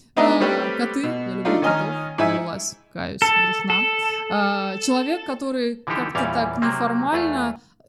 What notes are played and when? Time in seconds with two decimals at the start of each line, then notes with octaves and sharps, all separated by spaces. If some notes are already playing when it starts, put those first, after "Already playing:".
0.17 B3 D4 D#4 D#5 E5 A#5
0.41 G3 A3 C4 G4 B4 C#5
1.03 B2
1.45 A3 D4 D#4 F4
1.62 D#3 C#4 D#5 G#5 A#5 F6
2.18 G#2 E4 E5 G#5 E6
3.22 A4
3.70 A4
5.87 D3 E3 F3 D#4 G4 A4
6.15 E2 A#2 E3 G3 C#4 F5
6.62 C3 F#3 A#3 C4
7.13 E2 A3 F4